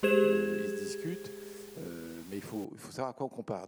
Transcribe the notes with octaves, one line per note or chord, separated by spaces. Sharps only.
G#3 G4 G#4 C5 G#6 E7